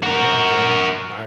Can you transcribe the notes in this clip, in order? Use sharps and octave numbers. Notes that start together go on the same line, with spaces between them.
F#4 A#4